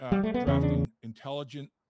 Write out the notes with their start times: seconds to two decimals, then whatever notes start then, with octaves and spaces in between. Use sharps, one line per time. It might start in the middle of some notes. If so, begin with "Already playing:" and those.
0.12 G3
0.23 A3
0.34 B3
0.47 E2 C#3 C#4
0.62 D4